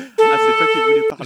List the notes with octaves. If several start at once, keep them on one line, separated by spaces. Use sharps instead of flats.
A4